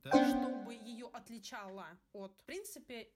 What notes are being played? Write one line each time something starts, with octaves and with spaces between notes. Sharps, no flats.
B3 C#4 D4 C5 F#5 G5